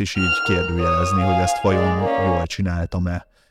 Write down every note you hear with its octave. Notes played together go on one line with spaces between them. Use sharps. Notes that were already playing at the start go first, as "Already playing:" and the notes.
F6
A#4
C#5 D#6
F5 G#5
G#3 D5
A#3 C#4